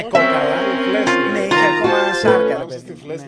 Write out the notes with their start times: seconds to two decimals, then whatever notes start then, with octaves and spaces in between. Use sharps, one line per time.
0.15 C4 C#4 A#4 E5
1.07 F4
1.51 D#3 F4 A#5
1.84 F#4 G4 C5 A5
2.23 A3 C#4 B4